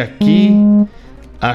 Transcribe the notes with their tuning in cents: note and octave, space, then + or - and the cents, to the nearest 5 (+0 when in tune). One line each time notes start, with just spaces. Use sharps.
G#3 -5